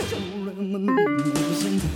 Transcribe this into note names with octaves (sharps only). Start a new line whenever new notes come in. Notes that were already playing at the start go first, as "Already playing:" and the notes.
C4
G#4
D4